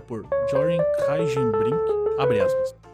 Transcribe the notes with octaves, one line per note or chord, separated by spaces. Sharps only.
C#5
C5
D5
C#5
A4
A4
A4
A4
G#4
A4
B4
C5